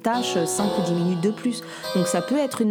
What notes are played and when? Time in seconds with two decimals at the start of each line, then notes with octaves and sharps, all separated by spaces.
0.13 B2 F#3 C#4
0.58 C#3 E3 F3 A3 B3 E4
0.95 E3
1.83 C5 D#5 G5 B5 C6 D6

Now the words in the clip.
tâche 5 ou 10 minutes de plus. Donc ça peut être une